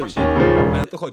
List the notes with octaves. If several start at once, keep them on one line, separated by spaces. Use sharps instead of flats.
D#2 C#4
C#3 F3
E1